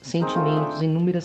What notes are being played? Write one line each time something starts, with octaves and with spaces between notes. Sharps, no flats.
C4 D#4 G#4 A#4
A3 F4 A4
D4 E5 G5 G#5